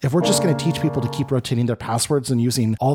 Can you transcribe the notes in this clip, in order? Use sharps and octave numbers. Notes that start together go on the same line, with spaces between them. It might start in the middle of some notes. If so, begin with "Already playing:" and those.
C#3 A3 A#3 D4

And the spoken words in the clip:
If we're just going to teach people to keep rotating their passwords and using all